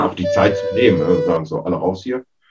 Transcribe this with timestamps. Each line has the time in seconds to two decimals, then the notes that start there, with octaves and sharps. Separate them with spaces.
0.23 D5
0.48 B4
0.73 B4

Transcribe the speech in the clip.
dann auch die Zeit zu nehmen, also sagen so, alle raus hier.